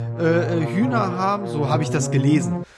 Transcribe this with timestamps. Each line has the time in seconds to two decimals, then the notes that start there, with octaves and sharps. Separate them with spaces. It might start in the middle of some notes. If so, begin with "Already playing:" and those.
Already playing: A#2
0.82 C#3
0.92 B2
1.02 A#2
1.67 B2
1.89 B2
2.00 C#3
2.16 C#3
2.33 F3